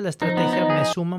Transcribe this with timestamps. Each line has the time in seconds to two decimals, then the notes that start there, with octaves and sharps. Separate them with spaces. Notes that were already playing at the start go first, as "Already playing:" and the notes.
0.22 F3 D#4
0.37 B3
0.53 D#4
0.70 G#4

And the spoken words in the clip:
la estrategia me suma